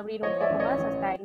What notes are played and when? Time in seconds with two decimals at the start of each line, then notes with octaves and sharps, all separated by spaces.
0.22 F3 C#5 D#5
0.40 D5 E5
0.50 A1
0.59 C#5 D#5
0.78 A1